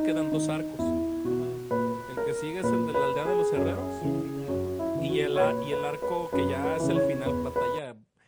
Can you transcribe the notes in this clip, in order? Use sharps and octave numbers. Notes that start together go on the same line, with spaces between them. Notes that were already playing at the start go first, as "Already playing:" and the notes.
Already playing: D#4
D#3 D#4
E2 E4
B2 F#4
A#2 B4
A#4
A#2 B4
B4
G#4
F#2
C#3 E3
F#2 F#4
E4
C#3 E3
F#4
C#5
A#2 B4
B4
B4
F#2 B4
B4
C#3 E3
C#5
E2 B4
B4